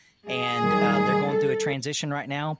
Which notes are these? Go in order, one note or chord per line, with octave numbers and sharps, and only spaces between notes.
G#4
F#2 D#3 G3
A4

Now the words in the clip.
and uh, they're going through a transition right now.